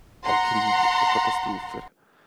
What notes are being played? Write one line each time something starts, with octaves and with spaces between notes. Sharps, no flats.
F#5 A#5 C6